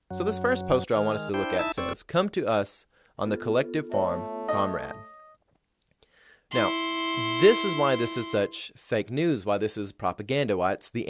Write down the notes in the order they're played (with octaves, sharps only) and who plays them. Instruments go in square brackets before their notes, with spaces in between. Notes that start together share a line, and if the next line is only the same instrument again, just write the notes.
[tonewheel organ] F#2 F#3
D#3 G#3 F6
D4 E4 C5 G5
D#4 E4 E5 A5 E6
F2 C4 D5 C#6 E6
[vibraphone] B3 F4 A4
[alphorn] A3 [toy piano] C#5 E5
[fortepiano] D#5
[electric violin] E4 C6